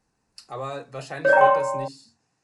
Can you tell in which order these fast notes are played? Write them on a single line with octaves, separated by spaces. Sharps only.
C#5 D5 A#5 G5 C6